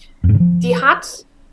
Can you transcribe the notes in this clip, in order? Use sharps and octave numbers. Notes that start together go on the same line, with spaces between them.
F2
G#2
C#3
F3